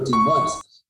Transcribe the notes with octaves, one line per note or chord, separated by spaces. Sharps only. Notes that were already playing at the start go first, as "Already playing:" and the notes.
C#6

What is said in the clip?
14 months.